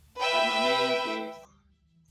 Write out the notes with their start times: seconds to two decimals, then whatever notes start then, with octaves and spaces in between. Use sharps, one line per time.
0.18 B4 E5 G5